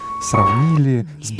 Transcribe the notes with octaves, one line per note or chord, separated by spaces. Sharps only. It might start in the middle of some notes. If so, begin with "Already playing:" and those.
Already playing: C#6
C#6